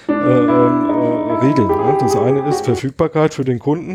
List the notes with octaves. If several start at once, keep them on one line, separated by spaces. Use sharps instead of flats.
D4
E4
D#4
E4
E4
G4
G#4
G4
G#4
G4
F#4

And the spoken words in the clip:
äh, ähm, äh, Regeln. Ne? Das eine ist Verfügbarkeit für den Kunden.